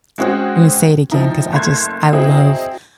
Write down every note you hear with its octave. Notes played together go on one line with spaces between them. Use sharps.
G#3 C4 C#4 F#4 G#4
F3 C4 D#4 E4
F#1 A3 C6 G#6
F#3 C4 E4 G#4 D#5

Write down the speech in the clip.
I'm going to say it again because I just, I love,